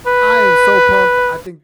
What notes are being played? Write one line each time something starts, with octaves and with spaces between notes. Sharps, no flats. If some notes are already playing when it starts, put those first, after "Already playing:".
B4